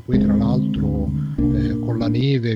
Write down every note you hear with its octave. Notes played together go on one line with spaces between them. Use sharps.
D2 G#3 C4
D3
D2
D3
C2 A#3 D4
A#2
A#3 D4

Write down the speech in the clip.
poi tra l'altro eh, con la neve,